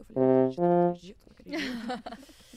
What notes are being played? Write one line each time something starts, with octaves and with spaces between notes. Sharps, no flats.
C3
F3